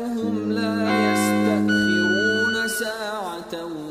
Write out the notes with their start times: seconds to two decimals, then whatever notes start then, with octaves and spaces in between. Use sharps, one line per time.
0.23 G#2
0.86 F#4 C5
1.68 F#6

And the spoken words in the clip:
يستأخرون ساعة